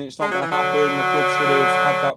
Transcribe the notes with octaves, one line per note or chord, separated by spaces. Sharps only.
G#3
F#3
E3
D3 F#3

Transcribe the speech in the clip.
it's not going to happen. The club should have had that